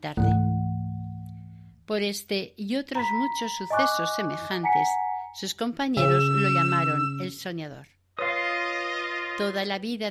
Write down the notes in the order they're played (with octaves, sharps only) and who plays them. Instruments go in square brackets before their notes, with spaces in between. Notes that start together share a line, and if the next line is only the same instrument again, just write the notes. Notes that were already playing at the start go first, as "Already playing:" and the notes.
[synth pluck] C#2 G#2 E3 A3 F#5
[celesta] A#5 B5 B6
D#5 G#5 C#6 D6 F#6
F#5 G#5 A#5 B6 C#7
[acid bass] C#3 [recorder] E6
[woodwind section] F4 [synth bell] B4 C#5 A6 [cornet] D#5 [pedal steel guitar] F5 D#6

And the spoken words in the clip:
tarde. Por este y otros muchos sucesos semejantes, sus compañeros lo llamaron el soñador. Toda la vida